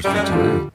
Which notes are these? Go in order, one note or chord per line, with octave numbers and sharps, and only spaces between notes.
F#2 G3
G#3
G3
D3 F3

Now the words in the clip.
수도 있잖아요.